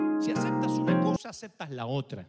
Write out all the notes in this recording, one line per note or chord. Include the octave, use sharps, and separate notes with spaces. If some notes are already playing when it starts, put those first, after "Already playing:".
Already playing: G#3 C#4 D#4 F4 G#4 D#5
C3 G3 A#3 D#4
F3 C4 G4 C#5